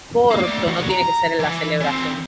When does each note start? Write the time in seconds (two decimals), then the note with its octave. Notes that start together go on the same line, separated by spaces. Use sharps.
0.31 A#3
0.44 A3 D5
0.68 D#3 F#4
0.90 A#5
1.40 E3
1.81 E3 C4